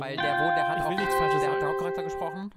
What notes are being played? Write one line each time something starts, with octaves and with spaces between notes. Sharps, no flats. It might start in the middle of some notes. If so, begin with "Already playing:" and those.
F4 G5
G4 C5